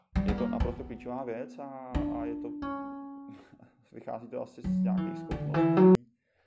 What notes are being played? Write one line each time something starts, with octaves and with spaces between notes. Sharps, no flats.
G3
B3
A#3
B3
D4
C#4
F#3
E3
D3
E3
F#3